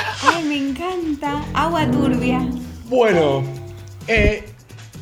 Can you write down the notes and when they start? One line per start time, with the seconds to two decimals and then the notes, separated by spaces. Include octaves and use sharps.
1.33 F1
1.78 C2 F2 C3 D#3 F3 B3
3.13 F4 E5 G5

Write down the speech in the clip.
Ay, me encanta. Agua turbia. Bueno, eh,